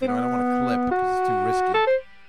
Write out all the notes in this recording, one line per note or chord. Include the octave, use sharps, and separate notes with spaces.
C4
B3
F#4
A4
C5